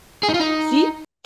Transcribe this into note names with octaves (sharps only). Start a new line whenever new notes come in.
G#4
D#4
F4
D#4